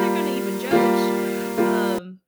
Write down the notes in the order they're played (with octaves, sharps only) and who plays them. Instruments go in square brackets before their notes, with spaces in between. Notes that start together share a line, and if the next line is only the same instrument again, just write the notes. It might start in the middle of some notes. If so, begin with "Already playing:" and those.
Already playing: [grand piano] G3 A#3 F4
G3 A#3 F4
G3 A#3 F4